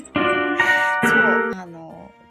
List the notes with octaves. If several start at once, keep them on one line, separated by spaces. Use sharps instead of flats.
D4 F4 F#4 D5
D5 F#5 A#5
A#3 G4 A4 A#4 F#6